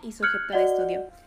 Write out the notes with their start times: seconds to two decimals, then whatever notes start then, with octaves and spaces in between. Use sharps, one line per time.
0.23 F6 F#6 G#6 C#7 F#7
0.52 F#4 D5 D#5 F#5 G7